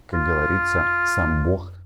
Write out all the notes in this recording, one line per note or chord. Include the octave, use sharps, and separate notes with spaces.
F4